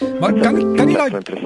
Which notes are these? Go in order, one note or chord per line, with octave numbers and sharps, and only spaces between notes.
C4
A3
G4
D3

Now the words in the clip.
Maar kan kan nie daai